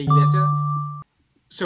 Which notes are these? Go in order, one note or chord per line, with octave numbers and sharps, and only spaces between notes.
D3 D6